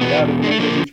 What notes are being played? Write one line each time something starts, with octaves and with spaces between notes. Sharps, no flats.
E2 B2 B3
G#3
A3
D3 F3 A#3